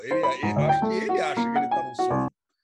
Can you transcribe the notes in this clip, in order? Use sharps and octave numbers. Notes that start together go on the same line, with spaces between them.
C5
B5
G#2
D2
G5
A3
F#4
A#3
F#5
G#5
F#4
C2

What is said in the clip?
Ele, eu acho que ele acha que ele tá num sonho.